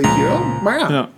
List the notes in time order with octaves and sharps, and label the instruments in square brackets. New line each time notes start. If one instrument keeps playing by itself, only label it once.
[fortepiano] C#2 [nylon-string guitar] A#2 C#3 F3 [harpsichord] A#5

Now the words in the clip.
weet je wel. Maar ja, Ja.